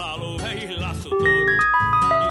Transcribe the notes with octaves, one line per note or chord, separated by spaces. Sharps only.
G4
A#6
G#6
D#6
B5
D#6
E5